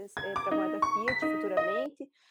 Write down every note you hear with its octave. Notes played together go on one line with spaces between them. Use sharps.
G#6
D6
D#4
C#6
B6
D#4
D#5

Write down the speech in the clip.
é, a moeda fiat futuramente,